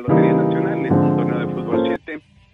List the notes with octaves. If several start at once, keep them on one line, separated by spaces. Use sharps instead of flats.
C#3 E3 G3 A#3 D#4
D3 F3 G#3 C4
A#3 C#4 F4 A4 C5